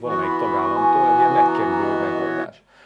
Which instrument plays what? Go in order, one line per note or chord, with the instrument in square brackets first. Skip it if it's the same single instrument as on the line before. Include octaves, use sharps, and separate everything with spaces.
[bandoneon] E3 B3 F#4 [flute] C#6
[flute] B5
B5
C#6
G#5
A#5
A#5
D#5
D#5
C#5